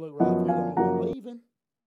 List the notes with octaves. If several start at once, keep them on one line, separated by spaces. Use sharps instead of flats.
F#2 F3 B3 D#5 F#5
F5 G#5
F#2 F3 A#3 F#5 A#5